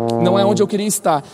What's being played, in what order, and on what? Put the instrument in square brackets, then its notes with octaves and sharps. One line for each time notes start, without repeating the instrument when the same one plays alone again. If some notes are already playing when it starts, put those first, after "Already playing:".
Already playing: [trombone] A#2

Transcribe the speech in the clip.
não é onde eu queria estar.